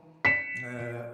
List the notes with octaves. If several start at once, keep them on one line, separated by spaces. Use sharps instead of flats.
B6 C#7 E7